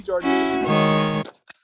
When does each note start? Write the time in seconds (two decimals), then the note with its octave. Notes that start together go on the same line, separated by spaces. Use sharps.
0.22 C#4 E4 F#4
0.64 D#3 G#3 C#5